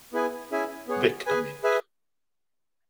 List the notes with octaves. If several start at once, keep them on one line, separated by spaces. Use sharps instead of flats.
B3 E4 G#4 B4 G#5
C#4 E4 G#4 E5 G#5
B3 G#4 C#5 F#5
G#4 B4 G#5
G#4 B4 E5 G#5